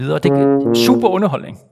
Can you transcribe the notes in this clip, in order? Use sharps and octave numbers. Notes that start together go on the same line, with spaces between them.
C#3
A#2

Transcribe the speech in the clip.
Det er super underholdning.